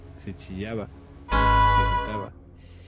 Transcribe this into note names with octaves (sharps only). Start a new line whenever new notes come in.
G#1 G#3 C#4 B4